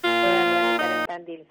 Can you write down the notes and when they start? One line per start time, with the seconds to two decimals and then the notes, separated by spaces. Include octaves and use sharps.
0.03 A#2 F4
0.22 F3
0.42 A#2
0.61 A#2
0.79 A#2 D#4